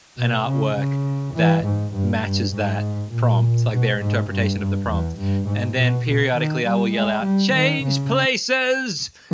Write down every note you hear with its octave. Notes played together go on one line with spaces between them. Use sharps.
B2
C#3
C#3
E3
G#2
G2
G2
G#2
A#2
B2
G#2
G2
G2
E2
G2
G#2
B2
B2
D#3
G3
G#3
G3
D#3
C#3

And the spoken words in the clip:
an artwork that matches that prompt, like their interpretation of the prompt. And then periodically I will yell out, change places.